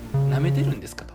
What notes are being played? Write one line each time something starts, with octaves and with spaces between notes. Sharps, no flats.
C#3